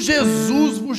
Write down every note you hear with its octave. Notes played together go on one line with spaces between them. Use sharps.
A3